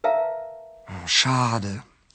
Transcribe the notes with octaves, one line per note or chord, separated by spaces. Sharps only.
A#4 B4 E5 F5 A5 A#5